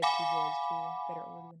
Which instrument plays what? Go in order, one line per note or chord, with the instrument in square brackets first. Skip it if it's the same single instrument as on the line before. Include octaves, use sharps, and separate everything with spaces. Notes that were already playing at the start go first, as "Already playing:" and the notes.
[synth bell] F5 F#5 G#5 B5 D6